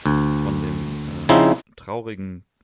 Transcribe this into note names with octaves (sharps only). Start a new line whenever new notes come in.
D2
C#3 F3 C4 D#4 E4